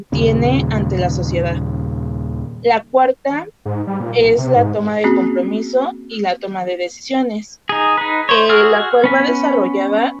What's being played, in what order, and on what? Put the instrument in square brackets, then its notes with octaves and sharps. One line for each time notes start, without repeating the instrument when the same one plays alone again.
[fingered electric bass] D#1 D#2 C#3
[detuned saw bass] G#2
G3
A#2
B1
C3
G#2
[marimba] A#3 C4 C#4 F#4 G#4
[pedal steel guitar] D#4 G#4
D#4 B4
C5 C#5
F#4 G#4 E6 F6
B3 C#4 B5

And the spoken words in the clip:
tiene ante la sociedad. La cuarta es la toma de compromiso y la toma de decisiones, eh, la cual va desarrollada